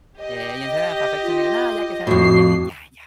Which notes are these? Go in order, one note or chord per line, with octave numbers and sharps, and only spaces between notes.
G4 D#5
F4
F2 A2 F#4 C7